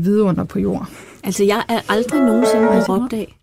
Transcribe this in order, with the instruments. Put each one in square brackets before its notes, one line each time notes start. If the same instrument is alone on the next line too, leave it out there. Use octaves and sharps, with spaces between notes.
[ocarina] B4
[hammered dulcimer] C#4 E5 [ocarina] F4
[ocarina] F4
[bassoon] A3 [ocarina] D#5 [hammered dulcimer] E5 G#5
[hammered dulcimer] A#4 [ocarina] D5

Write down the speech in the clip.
vidunder på jord. Altså, jeg er aldrig nogensinde blevet råbt af.